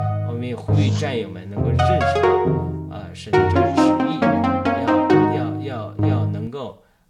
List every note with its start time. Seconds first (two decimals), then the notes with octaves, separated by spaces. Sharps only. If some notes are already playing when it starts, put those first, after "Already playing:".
Already playing: G#2 D#3 D#5 F#5
0.68 G#2 D#3
1.57 F2 C3 D#3
1.79 D#5 F#5
2.01 C#5 F5
2.15 G#4
2.23 F#4 A#4
2.45 F2 C3 D#3
3.33 D#3 F#4 A#4
3.38 F#2
3.55 C#4 F4
3.77 C4 D#4
4.00 C4
4.22 F#2 A#3 C#4
4.26 D#3
4.44 C4
4.65 A#3 C#4
4.87 C4 D#4
5.10 G#2 D#3 D#4 F#4
5.99 G#2 D#3